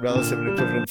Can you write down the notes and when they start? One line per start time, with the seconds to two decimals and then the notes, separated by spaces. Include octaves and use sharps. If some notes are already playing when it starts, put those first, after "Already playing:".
Already playing: F6
0.10 C3
0.15 A#2 D3 E7
0.47 G3
0.58 D3 F3 G6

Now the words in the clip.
relative and equivalent